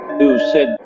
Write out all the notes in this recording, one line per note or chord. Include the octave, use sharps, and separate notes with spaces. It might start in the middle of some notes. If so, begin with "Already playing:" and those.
Already playing: F#4
D4 D#5
D#5
A#4 D5
D#4 D#5
C5 D#5